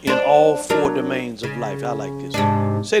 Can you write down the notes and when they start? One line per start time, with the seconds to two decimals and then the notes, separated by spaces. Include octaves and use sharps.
0.07 D4 C5
0.70 F#3 D4 A#4
1.43 C#3
2.34 G#2 C3 D4